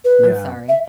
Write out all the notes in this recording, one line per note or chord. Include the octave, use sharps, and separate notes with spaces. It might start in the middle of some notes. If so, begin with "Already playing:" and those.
B4
E5